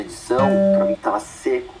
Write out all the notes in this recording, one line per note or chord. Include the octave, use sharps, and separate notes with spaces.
G3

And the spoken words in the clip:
edição, para mim tava seco.